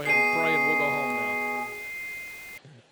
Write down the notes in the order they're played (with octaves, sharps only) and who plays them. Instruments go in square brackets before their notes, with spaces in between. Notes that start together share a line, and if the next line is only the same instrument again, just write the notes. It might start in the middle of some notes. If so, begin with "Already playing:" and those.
[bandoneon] B2 G#4 [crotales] C7 D#7